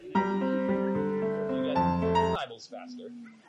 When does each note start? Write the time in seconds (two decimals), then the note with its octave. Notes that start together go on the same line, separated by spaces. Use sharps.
0.15 G3 A#5
0.41 C4
0.68 G3
0.95 D3
1.22 A3
1.49 C4
1.75 F2 A5
2.02 A3
2.15 A#5